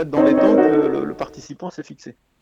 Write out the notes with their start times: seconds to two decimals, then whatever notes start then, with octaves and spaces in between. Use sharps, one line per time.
0.17 C4 D#4 C#5
0.32 C#5
0.37 C4 D#4
0.47 A#4
0.58 D#4 F#4
0.63 A4